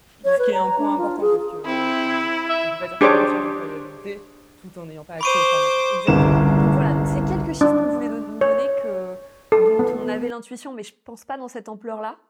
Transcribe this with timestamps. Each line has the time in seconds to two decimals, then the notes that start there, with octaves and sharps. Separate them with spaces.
0.25 C#5
0.39 B4
0.54 A#5
0.78 D4
0.98 F4
1.21 G#4
1.65 C4 E4
2.49 E5
3.01 D4 G4 G#4 C5 C#5 D6
5.21 C5 B5 C#6 D6 D#7
6.07 G1 C2 C#3 E7
7.61 D4
8.41 C#5
9.52 A4
9.79 B3